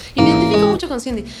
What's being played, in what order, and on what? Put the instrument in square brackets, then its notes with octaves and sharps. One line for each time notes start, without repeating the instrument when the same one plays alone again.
[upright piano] G#2 E3 G#3 C#4 E4 [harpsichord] A#3
[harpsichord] G#3